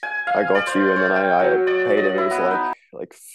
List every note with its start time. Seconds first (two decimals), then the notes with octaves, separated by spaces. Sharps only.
0.03 G#5
0.27 F5
0.55 D5
0.67 C5
0.96 C#5
1.16 G5
1.40 F#3
1.67 D5
1.97 D#5
2.18 E4
2.31 B3
2.51 D#4